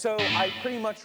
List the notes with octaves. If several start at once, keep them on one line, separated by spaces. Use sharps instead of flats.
G2
A2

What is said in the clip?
so I pretty much